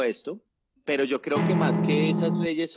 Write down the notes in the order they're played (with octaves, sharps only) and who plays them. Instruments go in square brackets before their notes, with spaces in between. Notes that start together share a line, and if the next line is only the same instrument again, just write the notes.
[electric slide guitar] E3 F3 G#3 G#4